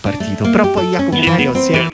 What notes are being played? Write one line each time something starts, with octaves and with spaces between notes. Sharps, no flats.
D4
A3
A#3
G4
A4
C#4
B3
E3
B3
C4
E3